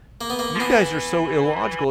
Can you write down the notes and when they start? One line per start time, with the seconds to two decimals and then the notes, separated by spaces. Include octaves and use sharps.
0.21 A#3
0.30 B3
0.39 A#3
0.55 F3
0.60 E3 B3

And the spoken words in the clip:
you guys are so illogical.